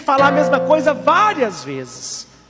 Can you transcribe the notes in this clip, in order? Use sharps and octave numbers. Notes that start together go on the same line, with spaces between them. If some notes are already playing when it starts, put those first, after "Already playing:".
A#2 F3 C4 C#5 F#5